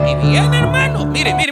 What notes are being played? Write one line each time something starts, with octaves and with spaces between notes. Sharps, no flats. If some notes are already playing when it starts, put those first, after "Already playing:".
Already playing: D2 D5
D3
D2
D3
F#5